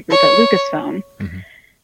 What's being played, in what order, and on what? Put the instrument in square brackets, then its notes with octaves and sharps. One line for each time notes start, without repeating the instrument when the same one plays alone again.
[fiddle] C#5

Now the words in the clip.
Group at Lucasfilm. Mm-hmm.